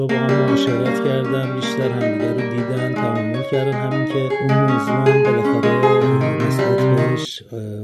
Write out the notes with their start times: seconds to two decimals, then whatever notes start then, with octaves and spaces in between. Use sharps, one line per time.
0.09 A#3
0.29 G3
0.48 C#4
0.67 G3
0.85 A#3
1.05 G3
1.24 C#4
1.43 G3
1.62 A#3
1.81 G3
2.01 D#4
2.20 G3
2.38 A#3
2.58 G3
2.77 D#4
2.96 G#3
3.15 D#4
3.34 C#5
3.53 G#4
3.72 G#3
3.91 D#4
4.10 C#5
4.30 G#4
4.49 G#3
4.68 C#4
4.87 G#3
5.06 G#4
5.25 G#3
5.45 C#4
5.63 G#3
5.83 G#4
6.01 C3
6.21 D#3
6.40 C3
6.59 G3
6.78 C3
6.97 D#3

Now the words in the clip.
ها با هم معاشرت کردن بیشتر همدیگر رو دیدن تعامل کردن. همین که اون موضوع هم بالاخره نسبت بهش